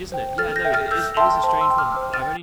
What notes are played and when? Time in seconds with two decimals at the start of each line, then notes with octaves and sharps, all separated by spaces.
0.12 C5 G5
0.38 A4 F6 A6
0.56 G6 A#6
0.65 E5 G5
0.74 F6 A6
0.91 A4 E6 G6
1.17 E5 G5 A5 C6
1.43 C5 A5 C6
1.61 C6 E6
1.70 G5
1.78 D6 F6
1.96 C5
2.14 F6 A6
2.22 G5